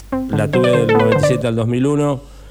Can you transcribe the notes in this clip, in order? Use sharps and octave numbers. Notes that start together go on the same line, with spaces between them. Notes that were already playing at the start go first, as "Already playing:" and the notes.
C4
D3
F#3 C5
D5
D3 C5
A4
B3 B4
D3 C5
D5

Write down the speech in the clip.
la tuve del 97 al 2001